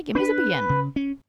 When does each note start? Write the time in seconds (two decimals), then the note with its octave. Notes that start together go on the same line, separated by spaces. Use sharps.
0.15 D4 B4
0.70 C#3
0.96 C#4